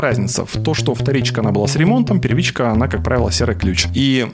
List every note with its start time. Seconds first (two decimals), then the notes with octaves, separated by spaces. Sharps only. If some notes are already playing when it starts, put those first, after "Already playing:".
0.11 B2
0.56 A2
0.78 A#2
0.99 B2
1.21 B2
1.43 C#3
1.64 C#3
1.78 D#3
1.87 D3
2.08 B2
2.31 B2
2.74 F2
2.97 E2
3.18 E2
3.40 F2
3.62 E2
3.84 F2